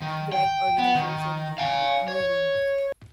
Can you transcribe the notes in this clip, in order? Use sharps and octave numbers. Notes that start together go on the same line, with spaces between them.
D#3
G5
B3
D#3
F5 G#5
C#5